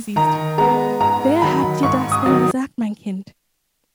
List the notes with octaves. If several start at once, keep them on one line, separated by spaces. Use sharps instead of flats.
D#3 A#5
G#3 B3 A#5
G#2 A#5
D#3 F#3 B5
G#2 C#6
D#6
D#3 F#3